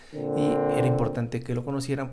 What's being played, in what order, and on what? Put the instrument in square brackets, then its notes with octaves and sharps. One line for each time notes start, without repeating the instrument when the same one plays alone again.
[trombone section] A#2 D3 C4 A#4